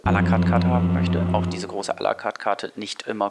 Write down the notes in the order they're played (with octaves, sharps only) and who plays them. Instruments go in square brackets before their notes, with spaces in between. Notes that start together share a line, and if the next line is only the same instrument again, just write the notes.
[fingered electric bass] F#2 F3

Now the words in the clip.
à la carte Karte haben möchte, auch diese große à la carte Karte nicht immer